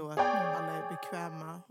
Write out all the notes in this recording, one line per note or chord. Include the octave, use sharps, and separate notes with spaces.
G#4 C#5 D5 G5